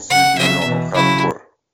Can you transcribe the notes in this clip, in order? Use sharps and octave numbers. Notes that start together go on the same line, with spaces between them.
C#3 F#5
C#3 F#3 E5
B2 E3
C#3 F#3 E4